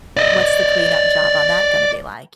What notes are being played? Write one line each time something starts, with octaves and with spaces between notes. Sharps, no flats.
D5 D#5